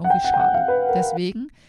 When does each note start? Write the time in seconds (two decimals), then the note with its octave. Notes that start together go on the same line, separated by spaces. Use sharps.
0.04 F#5
0.10 G5
0.24 F#5
0.34 G5
0.40 F#5
0.54 F5
0.68 B4
0.89 A#4